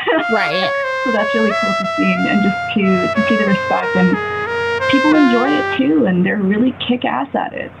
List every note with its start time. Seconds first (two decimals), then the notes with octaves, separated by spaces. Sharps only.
0.18 F5
0.52 C#5
0.84 C5
1.18 C#5
1.50 E5
1.84 E5
2.17 F5
2.82 E5
3.15 C#5
3.48 C5
3.81 A#4
4.14 G#4
4.47 A#4
4.80 C5
5.12 F4
5.45 G4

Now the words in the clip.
Right. so that's really cool to see and, and just to, to see the respect and people enjoy it too and they're really kick ass at it.